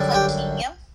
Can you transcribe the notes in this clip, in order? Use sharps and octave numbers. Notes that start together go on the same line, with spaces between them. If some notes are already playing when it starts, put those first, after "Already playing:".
Already playing: F#2 D3 G3 D4
G4